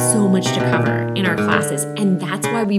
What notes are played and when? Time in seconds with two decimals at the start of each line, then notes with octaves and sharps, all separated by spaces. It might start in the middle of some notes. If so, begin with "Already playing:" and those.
Already playing: B2 D#3
0.46 C3
0.60 B2
0.72 A#2
0.86 A#2
1.25 G#2
1.38 G#2
1.52 D3
2.44 C#3